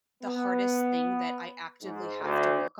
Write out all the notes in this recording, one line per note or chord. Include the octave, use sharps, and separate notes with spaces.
B3
G#2
D2